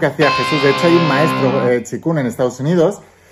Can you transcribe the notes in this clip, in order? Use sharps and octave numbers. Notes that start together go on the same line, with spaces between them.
C2 C5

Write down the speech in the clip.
que hacía Jesús. De hecho, hay un maestro eh, Chikun en Estados Unidos